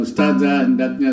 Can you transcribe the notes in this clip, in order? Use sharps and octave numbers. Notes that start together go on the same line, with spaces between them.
G3